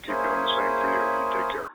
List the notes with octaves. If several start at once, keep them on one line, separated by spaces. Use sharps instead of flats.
A#3 C#4 E4 G#4 C5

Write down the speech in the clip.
keep doing the same for you. You take care.